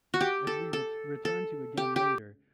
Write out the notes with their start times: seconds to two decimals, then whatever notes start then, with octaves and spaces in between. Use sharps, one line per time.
0.14 F#4
0.21 G4
0.47 A4
0.73 A4
1.25 A4
1.77 G4
1.96 G4